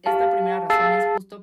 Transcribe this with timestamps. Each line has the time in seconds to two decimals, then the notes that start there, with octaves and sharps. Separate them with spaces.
0.06 G4 F5 A5
0.70 G#4 F5 A5 E6 A6 C7